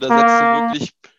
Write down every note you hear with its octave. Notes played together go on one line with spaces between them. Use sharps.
A#3